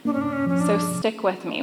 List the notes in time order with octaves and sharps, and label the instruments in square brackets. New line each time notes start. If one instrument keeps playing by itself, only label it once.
[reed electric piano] A#3 [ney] D4
[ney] C#4
D4
C#4
[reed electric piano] F3 [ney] C#4
[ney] D4